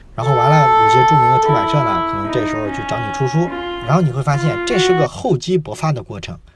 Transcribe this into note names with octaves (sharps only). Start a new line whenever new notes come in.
A4
E4
D#4
C#4
F4
F4
F#4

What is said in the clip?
然后完了，有些著名的出版社呢，可能这时候就找你出书。然后你会发现，这是个厚积薄发的过程。